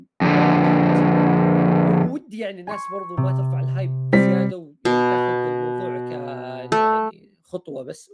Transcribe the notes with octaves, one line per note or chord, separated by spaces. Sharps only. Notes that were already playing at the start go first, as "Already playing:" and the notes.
F2 D3
G#5 C6 C#6
C3
G3 C4 B6
B2
A3